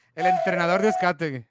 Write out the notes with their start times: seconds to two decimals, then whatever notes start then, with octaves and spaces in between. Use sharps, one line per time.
0.20 F#5
0.37 E5
0.53 C#5
0.69 E5
0.85 F#5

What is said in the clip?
el entrenador de Escate,